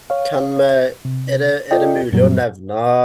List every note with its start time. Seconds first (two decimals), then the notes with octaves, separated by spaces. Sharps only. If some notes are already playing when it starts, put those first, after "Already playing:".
0.10 C#5 F5
1.05 C3
1.71 F4 A4 D5 D#5 G5
2.12 F#2 A#2 F#3 G3